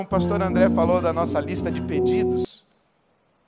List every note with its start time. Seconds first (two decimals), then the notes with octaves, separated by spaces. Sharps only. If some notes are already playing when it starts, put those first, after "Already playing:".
0.11 F2 F3
0.48 F2 A#3 D4
0.84 F#2 B2
1.20 G#3 D4
1.57 F2 B2
1.94 F#3 B3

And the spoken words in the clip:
O pastor André falou da nossa lista de pedidos.